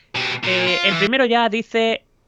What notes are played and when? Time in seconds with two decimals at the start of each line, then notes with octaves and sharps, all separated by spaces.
0.15 B2 G4
0.43 A#2
0.67 F4
0.91 E3